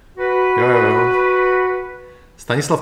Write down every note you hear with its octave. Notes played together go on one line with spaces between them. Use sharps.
F#4 B4